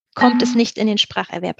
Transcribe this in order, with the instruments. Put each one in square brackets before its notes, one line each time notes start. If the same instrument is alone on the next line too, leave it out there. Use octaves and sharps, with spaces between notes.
[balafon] B3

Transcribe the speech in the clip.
kommt es nicht in den Spracherwerb.